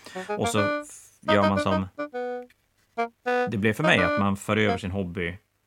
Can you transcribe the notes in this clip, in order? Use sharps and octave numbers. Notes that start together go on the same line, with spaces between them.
F#3
G#3
A#3
D4
D#4
D#4
D4
D#4
D4
B3
A#3
B3
D#4
D4
A#3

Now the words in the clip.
och så gör man som det blev för mig, att man för över sin hobby